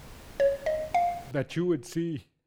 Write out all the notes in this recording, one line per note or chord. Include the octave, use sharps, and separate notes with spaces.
C#5
D#5
F5